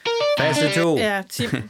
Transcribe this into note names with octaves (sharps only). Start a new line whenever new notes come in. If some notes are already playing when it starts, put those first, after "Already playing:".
A#4
D5
C3
D4
G3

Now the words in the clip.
Fase 2, Ja, Tim,